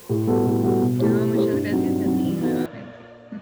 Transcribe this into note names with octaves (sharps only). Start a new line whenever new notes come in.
A2
G3 B3 F#4 A4
A2
G3 B3 F#4 A4
B2
A3 E4 G4 C5
B2
A3 E4 G4 C5
G2
F#3 C4 D#4 F#4
G2
F#3 C4 D#4 F#4
E3
B3 D#4 F#4 A4